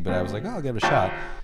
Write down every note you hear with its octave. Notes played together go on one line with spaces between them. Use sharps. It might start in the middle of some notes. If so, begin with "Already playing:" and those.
D2 C4
A#1 D#2 G5 A5 C#6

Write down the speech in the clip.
but I was like, oh, I'll give it a shot.